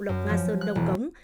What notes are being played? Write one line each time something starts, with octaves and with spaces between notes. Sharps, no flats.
F#2
F3
F#6
E1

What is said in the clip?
Lộc, Nga Sơn, Nông Cống,